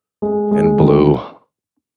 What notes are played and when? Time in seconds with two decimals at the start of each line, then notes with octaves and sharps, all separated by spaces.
0.22 G#3
0.51 G#3
0.79 D#3